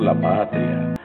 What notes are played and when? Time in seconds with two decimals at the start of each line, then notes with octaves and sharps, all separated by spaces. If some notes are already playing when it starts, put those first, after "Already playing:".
Already playing: A2 E3 B3
0.23 E5
0.52 A2 E3 B3 D#5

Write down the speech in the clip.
la patria,